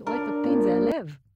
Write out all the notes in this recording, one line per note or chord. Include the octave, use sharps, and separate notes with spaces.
D4 A#4
A#2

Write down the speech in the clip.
או את הפין זה הלב.